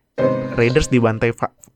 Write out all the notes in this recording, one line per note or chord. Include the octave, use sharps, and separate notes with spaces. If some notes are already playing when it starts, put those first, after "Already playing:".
G#2 C3 B3 C5 D#5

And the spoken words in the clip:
Raiders dibantai Fa